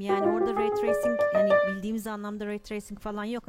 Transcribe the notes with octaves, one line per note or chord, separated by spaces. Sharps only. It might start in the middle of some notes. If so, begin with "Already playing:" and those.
G4
D#4
F4
G4
G#4
G#4
D5
D5
D5
D#5
D5